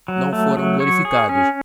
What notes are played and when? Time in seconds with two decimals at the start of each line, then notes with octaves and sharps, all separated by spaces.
0.08 F#3
0.33 A3
0.57 F#3
0.80 C#5
1.05 G#4
1.29 C#4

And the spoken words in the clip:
não foram glorificados.